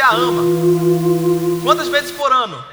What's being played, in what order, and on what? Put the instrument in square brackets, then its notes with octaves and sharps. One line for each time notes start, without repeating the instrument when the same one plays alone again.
[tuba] E3 [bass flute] F4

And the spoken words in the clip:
a ama? Quantas vezes por ano?